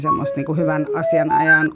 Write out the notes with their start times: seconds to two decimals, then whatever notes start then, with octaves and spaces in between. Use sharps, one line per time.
0.06 C#6
0.23 C#5
0.58 C#5
0.87 G#4
0.99 E5
1.28 A5
1.46 G6